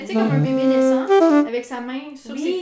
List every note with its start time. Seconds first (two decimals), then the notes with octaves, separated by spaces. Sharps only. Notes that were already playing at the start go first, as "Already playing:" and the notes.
0.14 A3
0.29 D3
0.46 C4
1.09 G4
1.21 E4
1.30 D4